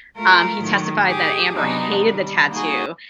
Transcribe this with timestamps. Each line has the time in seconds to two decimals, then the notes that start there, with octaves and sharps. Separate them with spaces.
0.17 A3 F4 A#4
0.61 A2 D#3 F#3
1.04 G4 G#4
1.54 C3 F#3 B3 D4 D#4
1.99 D#3 G3
2.49 A#3 D#4 F#4 G#4